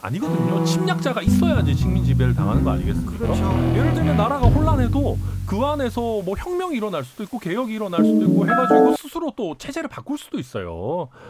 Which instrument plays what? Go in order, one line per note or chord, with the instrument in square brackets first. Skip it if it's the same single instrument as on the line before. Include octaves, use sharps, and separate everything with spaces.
[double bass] E3 F#3
[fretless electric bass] F#2 G3 B3
F2 B2 D3 D#3
C2 B2 F3
G2 D#3
C#2 C#3 F#3 C4
D#1 A#1 E2
[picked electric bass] F1
E1
E2
[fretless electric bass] F#1 G#2 C3
[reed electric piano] G#3 A3 D#4
E3 F#3 C#4
F5 E6 G#6
C4 D#4 A4 D5 F#5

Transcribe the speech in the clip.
아니거든요. 침략자가 있어야지 식민 지배를 당하는 거 아니겠습니까? 그렇죠. 예를 들면 나라가 혼란해도 그 안에서 뭐 혁명이 일어날 수도 있고 개혁이 일어날 수도 있고 해가지고 스스로 또 체제를 바꿀 수도 있어요.